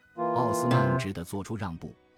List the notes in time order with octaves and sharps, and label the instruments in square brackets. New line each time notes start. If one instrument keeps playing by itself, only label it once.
[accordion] E3 A#3 F4
[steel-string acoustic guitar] C3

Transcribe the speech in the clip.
奥斯曼只得做出让步。